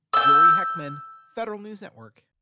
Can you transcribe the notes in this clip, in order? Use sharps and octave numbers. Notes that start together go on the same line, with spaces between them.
E6 G6